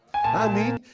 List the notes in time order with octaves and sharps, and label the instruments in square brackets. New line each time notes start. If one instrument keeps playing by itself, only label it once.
[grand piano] G#5
A#2 A5
A#2
A#3